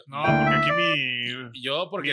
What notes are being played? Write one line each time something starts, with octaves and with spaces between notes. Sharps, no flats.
D2 D3 A#3 E4 G5
E5
D5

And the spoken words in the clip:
no, porque aquí mi, Yo, porque.